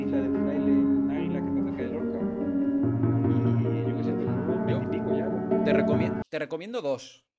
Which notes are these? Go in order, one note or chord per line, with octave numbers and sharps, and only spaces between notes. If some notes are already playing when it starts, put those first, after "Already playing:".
Already playing: F#2 C#3 G#3
G#3
G#3
F#2
F#2
G#3
F3
F#2
G3
A#3
A#3
G3
C#4
C#4
A#2
A#2
A#2
A#2
A#3
A#3
F#3
B2
A3
B2
A3
A3
F#3
A3
A3
B2